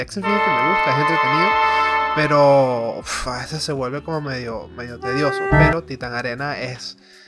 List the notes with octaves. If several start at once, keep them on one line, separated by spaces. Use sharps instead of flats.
D4 A4 D#5 C6
G4
B1 D3 D#3 D#4 A4 E5